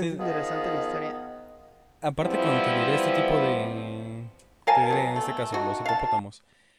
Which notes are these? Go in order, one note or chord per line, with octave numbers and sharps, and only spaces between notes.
D#3 F3 B3 G#4 D#5
F3 G3 B3 C4 E4
A#4 F5 G#5 A5
F#3 B3
A3
D#4 F#4
F5 A5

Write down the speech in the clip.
bastante interesante la historia. Aparte, cuando te diré este tipo de. Te diré en este caso, los hipopótamos.